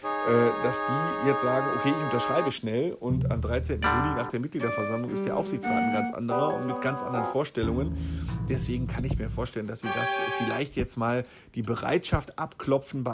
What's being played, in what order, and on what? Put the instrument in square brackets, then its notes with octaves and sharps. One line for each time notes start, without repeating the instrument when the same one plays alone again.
[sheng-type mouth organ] D#4 G#4 C#5 G#5
[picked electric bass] D1 C3 F3
D#1
[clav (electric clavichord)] D3 G3 D5
[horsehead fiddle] D5
G3
A#3 F#5
[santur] G3 B3
C#5
B3
F#3 C4 F4 G#4
[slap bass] A1 D#2 A2 C#4
A#1 G#2 C#3 E3
[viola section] G4 C#5 G5 G#5